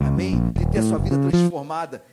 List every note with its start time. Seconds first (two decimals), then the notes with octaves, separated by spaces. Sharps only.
0.01 C#2
0.16 F#2
0.33 A#1
0.56 D#1
0.76 A2
0.98 F#1
1.11 C#3
1.33 F3